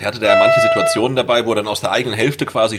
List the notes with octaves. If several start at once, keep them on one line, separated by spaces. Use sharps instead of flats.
E5